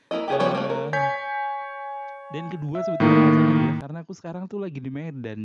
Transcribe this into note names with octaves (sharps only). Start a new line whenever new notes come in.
A#3 D#4 E4 D#5
G4 G#4 C#5
F3 G3 B3 C5 C#5
A3 A#3
A#4
C#5 G#5 G6 B6
E5
A2 D#3 A#3 D#4